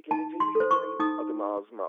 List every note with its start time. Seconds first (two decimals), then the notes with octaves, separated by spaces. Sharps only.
0.11 D#4 A5
0.40 C6
0.55 A4
0.60 C5
0.71 C#6
1.00 D#4 D#6